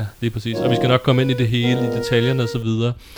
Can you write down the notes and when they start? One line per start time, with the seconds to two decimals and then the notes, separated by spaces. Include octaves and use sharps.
0.52 F#2 D#3 A#3 F4 C#5
1.07 B4
1.62 A#2 G#3 B3 A#4